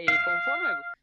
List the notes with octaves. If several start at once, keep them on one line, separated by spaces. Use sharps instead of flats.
F5